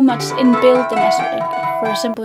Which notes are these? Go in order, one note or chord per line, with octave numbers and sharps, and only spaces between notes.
D3
G4
E2
B4
E2 A4
E2 G5
E5
E2 F#5
E3 G5
E3
F#5
E3
E3 G5